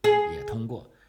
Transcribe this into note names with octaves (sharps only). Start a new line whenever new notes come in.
G#4